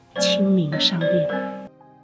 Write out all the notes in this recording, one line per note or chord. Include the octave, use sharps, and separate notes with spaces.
F#3 A3 C4 C5 D5
G3 B3 D4 C#5 D#5
C5 D5
G3 C4 A#4 C5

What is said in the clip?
清明上面。